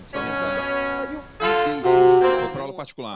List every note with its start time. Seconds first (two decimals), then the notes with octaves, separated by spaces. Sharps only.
0.13 B2 C#4
1.40 D3 F4 A4
1.84 C3 F#4
2.21 A#3 C4